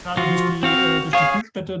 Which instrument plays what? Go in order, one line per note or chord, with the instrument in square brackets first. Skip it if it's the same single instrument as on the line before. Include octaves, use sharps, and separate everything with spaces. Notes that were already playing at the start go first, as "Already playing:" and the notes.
[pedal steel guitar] F3 F4 F#4
C4 F#4 F5
[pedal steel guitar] G#4 C#5 [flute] F5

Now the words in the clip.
gerade durch die, äh, durch die Kultstätte,